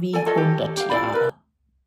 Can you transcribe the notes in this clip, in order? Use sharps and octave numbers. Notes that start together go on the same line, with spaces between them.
A4 D5 G#5
F4 A4 C#5 D#5
G4
G4 F5
E4 F4 D5 B5
A#4 B4